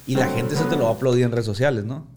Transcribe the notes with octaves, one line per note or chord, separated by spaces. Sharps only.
G2 D3 F#3 A3 C4
G2 D3 F#3 A3 B3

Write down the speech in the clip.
Y la gente se te lo va a aplaudir en redes sociales, ¿no?